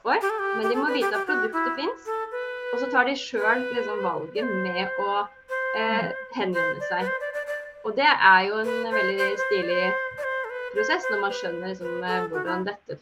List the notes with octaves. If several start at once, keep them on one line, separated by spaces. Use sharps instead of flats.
G4
A4
G4
G4
A4
B4
G4
G4
F#4
E4
A4
B4
B4
D5
C5
C5
C5
D5
B4
C5
D5
D5
D5
B4
C5
C5
B4
C5
D5
C5
D5
C5
A4
B4
C5
C5
B4
B4
A4
F#4
E4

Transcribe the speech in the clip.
for. Men de må vite at produktet fins. Og så tar de sjøl liksom valget med å eh, henvende seg. Og det er jo en veldig stilig prosess når man skjønner liksom, eh, hvordan dette